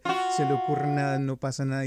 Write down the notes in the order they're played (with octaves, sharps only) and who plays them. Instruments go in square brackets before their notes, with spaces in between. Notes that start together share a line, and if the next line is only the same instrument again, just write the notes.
[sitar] F4 F#4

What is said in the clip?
se le ocurre nada, no pasa nada.